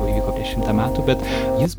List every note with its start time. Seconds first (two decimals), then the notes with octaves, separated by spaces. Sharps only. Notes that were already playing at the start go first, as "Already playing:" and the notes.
Already playing: C3 D#3 A#3
0.59 C3 D#3 A#3
1.30 C3 D#3 A#3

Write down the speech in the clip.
įvyko prieš šimtą metų, bet jis